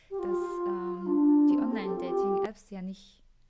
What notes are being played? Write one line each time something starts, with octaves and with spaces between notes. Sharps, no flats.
G4
F4
D4
C4
A4
G4
F4
G4